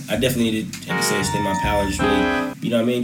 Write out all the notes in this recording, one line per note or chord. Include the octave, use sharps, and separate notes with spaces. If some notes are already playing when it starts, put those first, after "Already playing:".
G1 B3 C4
G#3 F#4 A#4
F#2 C#3 A#5 A6
B1 E2 G3
C4 D4 G#4 B4 E5 G5